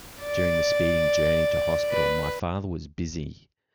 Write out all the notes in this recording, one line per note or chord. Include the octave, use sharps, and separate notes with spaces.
D5
B4